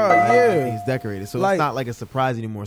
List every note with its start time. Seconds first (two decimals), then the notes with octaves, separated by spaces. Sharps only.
0.10 F5
0.30 F5